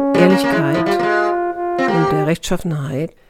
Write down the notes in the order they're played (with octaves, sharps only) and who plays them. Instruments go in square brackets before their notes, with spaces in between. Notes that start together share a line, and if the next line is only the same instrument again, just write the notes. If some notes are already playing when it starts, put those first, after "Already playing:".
Already playing: [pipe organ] C#4
[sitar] G3
G#3
A#3
A#3
[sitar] G#3 [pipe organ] E4
[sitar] F3
[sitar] G3 [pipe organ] F4
[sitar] A#3
G#3
[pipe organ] F4
[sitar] C4
[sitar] A#3 [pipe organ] G4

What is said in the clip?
Ehrlichkeit und der Rechtschaffenheit